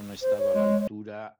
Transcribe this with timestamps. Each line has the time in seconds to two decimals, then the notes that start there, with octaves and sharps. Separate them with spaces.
0.22 C5
0.39 C#5
0.55 G#3